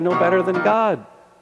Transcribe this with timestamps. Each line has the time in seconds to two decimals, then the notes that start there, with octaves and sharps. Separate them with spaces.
0.10 B2 G3 A#3 D#4 F#4
0.54 D#3 G3 A#3 D#4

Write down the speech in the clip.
know better than God,